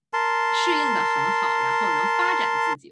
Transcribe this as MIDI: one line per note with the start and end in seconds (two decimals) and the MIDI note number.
0.13 2.73 70
0.13 2.73 81
0.13 2.73 84